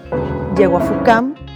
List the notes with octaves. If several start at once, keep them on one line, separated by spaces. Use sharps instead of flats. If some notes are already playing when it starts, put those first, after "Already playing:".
E1 D2 C#3 F#3 B4
C#4
G#1 F#2 C#3 E4